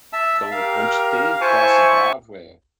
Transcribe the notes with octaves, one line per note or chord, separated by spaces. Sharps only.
E5 A5 E6
G4 A#4 F5
E4 C5 G#5 A5 C#6